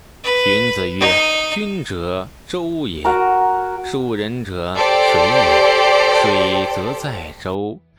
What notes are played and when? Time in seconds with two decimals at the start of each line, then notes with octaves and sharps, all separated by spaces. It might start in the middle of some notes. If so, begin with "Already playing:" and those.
0.23 B4
0.99 D#4
3.05 F#4 A#4 A#5
4.77 G4 A4 C5 D5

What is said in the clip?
荀子曰：“君者，周也；庶人者，水也。水则载舟，